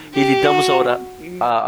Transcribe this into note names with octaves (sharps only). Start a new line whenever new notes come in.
G4
F#4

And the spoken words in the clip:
e lhe damos a, ora, a